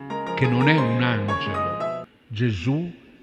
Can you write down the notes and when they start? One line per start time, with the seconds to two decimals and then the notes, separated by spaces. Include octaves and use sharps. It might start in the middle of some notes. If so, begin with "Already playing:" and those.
Already playing: C#3
0.10 G#3 A#4 A#5
0.26 F3 A#4 A#5
0.44 D#2 G#4 G#5
0.60 C#3 A#4 A#5
0.78 G#3 C5 C6
0.95 F3
1.12 D#2
1.28 C#3 C#5 C#6
1.46 G#3
1.54 D#5 D#6
1.63 F3
1.80 B2 E5 E6